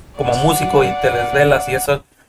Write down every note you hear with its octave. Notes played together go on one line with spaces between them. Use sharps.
D5 F#5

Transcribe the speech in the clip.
como músico y te les velas y eso,